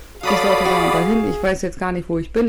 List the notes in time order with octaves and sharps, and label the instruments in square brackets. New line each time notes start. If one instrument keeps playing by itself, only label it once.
[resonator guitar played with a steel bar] F#3 [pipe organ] F#4 A4 C#5 [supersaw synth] D5 B5 D#6 [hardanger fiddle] F5
[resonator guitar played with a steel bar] F#4 [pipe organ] G#4